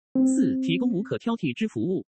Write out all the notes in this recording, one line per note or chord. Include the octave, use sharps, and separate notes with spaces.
C4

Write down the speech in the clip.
四、提供无可挑剔之服务。